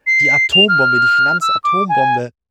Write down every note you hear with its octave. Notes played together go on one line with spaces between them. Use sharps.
C7
F7
F6
E6
D6
G#5